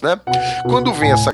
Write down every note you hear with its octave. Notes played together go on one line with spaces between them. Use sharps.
B2 F#5
B2
A2 G#5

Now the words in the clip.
né? Quando vem essa